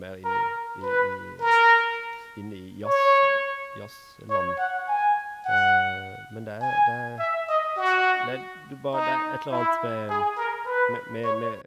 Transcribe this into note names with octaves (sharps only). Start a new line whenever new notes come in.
A#4
B4
A#4
C#5
C#5
F#5
G#5
F#5
G#5
E5
D#5
F#4
D#4
E4
G#4
A#4
B4
C#5